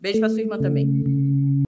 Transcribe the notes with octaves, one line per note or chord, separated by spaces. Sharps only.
A3
C#3
C#3